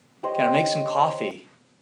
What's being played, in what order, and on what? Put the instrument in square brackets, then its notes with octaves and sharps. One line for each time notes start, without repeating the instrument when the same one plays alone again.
[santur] G4 C5 C#5 D#5